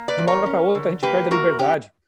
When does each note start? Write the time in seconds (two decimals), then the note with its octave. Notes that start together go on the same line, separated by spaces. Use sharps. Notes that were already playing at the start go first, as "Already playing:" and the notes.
Already playing: A#3
0.08 B4 D5
0.18 E2
0.27 A#4 C#5
0.46 C#4
0.75 D3
1.03 A#3 G4 B4
1.31 E2 F#4 A#4
1.59 C#4 G4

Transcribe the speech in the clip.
de uma hora para outra a gente perde a liberdade,